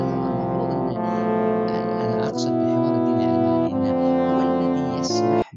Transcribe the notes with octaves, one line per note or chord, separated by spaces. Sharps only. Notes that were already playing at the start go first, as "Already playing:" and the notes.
Already playing: C2 C3 F3
B1 A2 F3 A3
B2 B3 E4
F2 D3 A3 C4
A2 E3 A3 D4 F4